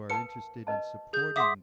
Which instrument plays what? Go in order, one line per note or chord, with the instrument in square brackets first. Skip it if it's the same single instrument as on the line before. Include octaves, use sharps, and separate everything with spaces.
[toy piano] A#4 B4 A5 [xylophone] C#7
[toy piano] B4 D#5 A5
[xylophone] G#4 G6
[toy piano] E5 F#5 C6 [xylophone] D6 D#6 B6